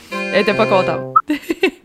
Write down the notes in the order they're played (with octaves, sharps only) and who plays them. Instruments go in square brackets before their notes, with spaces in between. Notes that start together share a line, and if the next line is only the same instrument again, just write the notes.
[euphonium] G3 [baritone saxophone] F4 [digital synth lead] C5
[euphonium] C3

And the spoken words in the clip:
Elle était pas contente.